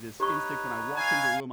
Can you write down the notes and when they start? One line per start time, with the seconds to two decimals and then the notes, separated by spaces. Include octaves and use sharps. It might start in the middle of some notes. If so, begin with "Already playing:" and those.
0.20 D#4 G4 B4 C#5 C#6
0.97 F5 G#5 G#6